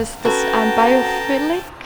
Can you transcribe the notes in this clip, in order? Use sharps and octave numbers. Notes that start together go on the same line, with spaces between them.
C#4 F#4 A4 B4 G5 A5 A#5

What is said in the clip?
is this um, biophilic